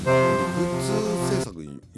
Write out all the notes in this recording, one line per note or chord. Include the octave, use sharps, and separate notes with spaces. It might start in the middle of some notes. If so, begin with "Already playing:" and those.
C3 C5
F3
F3
F3
C3
F3
F3
C3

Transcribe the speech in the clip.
今。ほんでうん。グッズ制作に